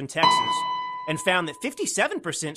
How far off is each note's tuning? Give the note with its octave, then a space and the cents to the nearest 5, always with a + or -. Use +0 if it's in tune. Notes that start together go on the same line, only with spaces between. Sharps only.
B5 +20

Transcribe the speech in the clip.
in Texas and found that 57%